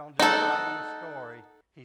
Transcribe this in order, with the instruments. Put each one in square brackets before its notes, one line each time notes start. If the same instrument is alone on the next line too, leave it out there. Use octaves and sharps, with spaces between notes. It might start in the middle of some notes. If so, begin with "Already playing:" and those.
[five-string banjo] D#4 A4 [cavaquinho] F#5 A5